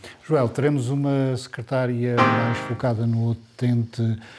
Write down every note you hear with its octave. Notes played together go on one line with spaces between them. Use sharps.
G#2 C3 D#3 G5 C6 D6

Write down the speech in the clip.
Joel, teremos uma secretária mais focada no utente